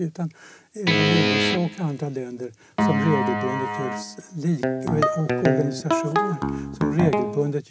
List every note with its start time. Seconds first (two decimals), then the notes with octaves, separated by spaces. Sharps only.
0.87 G#2 B3 E4
2.78 G#2
4.63 C3
4.87 A#1
5.02 D#5
5.30 B2
5.45 C3
5.91 E4
6.16 G#4
6.42 C#2
6.81 D2
6.99 G1
7.13 G#3